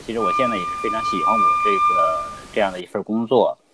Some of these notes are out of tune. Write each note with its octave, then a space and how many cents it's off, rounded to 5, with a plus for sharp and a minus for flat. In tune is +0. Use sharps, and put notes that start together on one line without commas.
D6 +30